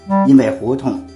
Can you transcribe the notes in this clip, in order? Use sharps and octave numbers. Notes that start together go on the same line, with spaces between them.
G3